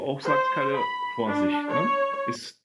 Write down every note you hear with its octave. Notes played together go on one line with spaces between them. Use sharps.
C5
B5
D4
C#5